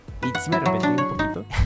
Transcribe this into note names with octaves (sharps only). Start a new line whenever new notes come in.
B4
F#5
E4
F#3
D4
C#5
D#4